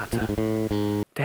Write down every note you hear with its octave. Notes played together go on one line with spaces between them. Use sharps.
A#2
A2
G#2
A2
G#2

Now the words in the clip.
hatte. Der